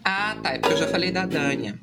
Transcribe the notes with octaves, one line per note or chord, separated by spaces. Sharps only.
A1
F1 A#4 B4 C#5
A#1 C#4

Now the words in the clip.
Ah, tá. É porque eu já falei da Dânia.